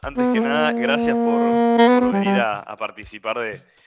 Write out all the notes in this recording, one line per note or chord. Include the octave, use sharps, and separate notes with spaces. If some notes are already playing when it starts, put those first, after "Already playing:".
B3
A3
A#3
A#3
B3
B3
G3
G3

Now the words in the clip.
Antes que nada, gracias por, venir a, participar de,